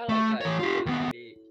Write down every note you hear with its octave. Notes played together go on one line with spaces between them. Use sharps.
A3
E3 C#5
F4 G4
D#2 B3